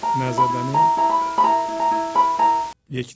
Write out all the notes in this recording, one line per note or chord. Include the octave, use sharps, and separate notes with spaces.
A#4 A#5
E4
B5
E4
E4 A#5
E4 A#5
B5
A#4
B5
E4 A#5
E4
A#5
E4
A#4 B5
E4 A#5